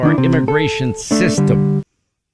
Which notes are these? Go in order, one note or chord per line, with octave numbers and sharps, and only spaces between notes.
D#3 D4 E4
C3
A4
A3 D4
D3 G3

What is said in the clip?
our immigration system.